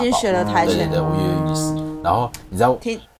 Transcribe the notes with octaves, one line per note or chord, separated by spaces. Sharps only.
G#2
D#3